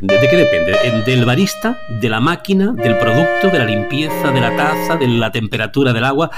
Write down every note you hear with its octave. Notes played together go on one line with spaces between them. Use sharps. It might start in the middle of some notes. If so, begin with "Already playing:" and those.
D5
D#5
F4 D5
F3 D#4 G4 G#4 C#5 A#5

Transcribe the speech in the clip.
¿De, qué depende? ¿Del barista? ¿De la máquina? ¿Del producto? ¿De la limpieza? ¿De la taza? ¿De la temperatura del agua?